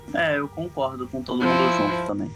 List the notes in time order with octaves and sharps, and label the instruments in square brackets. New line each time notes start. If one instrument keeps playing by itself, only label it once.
[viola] F3 E4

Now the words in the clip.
É, eu concordo com todo mundo junto também.